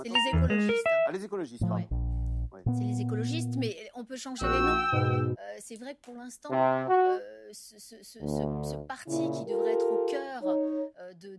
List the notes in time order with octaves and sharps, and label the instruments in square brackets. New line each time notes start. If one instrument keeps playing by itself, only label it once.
[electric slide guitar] A#5
E2
G#3
A#4
E5
[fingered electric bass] A2 F3
A#1
A#2 B3
[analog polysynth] A#1 F#4 [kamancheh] G5 E6
[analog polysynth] G#2 B2
[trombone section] C3
F#4
[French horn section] D2
A#2 C#3 E4
F4 G4 A4 A#4
D#4 C#5